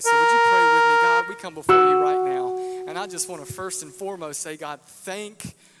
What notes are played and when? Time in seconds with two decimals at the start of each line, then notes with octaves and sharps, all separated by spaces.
0.06 A#4
1.69 F#4 E6